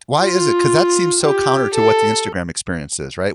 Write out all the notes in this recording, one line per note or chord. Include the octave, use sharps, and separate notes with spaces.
F4
G4
A4